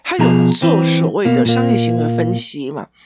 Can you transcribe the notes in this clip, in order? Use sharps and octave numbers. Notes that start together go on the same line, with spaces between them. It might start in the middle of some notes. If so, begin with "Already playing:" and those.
B2 F3 G#4 A#5
E3 C4
B2 A#3
A#2 A#3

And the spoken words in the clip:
他有做所谓的商业行为分析嘛？